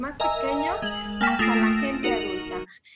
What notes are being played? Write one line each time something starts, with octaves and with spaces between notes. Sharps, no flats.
A#4 D#5 E5 G#5 A#5 E6
G#3 F#7
A#3 G5 G#5 F6 B6 E7
A3 F4 D#6 A#6 D7 E7
D#4 F#4 A#4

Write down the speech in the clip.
más pequeños hasta la gente adulta.